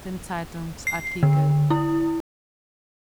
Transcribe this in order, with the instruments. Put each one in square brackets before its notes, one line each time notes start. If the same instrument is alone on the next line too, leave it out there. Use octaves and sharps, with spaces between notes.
[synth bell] C7
D3
E4